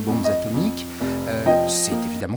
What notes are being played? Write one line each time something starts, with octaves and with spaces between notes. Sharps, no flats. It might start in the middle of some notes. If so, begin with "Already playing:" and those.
Already playing: A3
F2
D#5
F2
F1
F3 D#5 G5
A#3